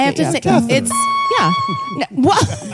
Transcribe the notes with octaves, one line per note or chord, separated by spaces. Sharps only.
A#3
C#6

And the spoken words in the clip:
I have to say, it's yeah. No, well,